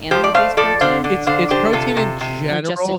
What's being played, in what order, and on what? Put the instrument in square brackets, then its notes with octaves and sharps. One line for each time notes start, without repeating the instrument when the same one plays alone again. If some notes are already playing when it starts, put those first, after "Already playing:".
[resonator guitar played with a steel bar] F3 G4 C5
D5
A3 C5 F5
F3 A4 D5
D3 C5 F5
D3
D3 C5 F5
D3 G4 C5
C3 F4 A4
C3
C3